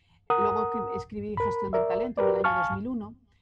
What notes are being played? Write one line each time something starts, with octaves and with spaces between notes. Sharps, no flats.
A#4 F#5 A#5 D#6
A#4 B5
A#4 D5 E5
G4 A#4 B4 D5
F5 G#5 A5 C#6 F6